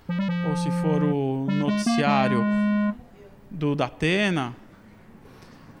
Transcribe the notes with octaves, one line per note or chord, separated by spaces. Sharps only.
F3
G3
F3
G3
G#3
A#3
G#3